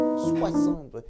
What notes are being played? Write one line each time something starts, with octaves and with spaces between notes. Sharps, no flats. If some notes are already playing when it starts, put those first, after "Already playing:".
Already playing: B3 D#4
E3
D4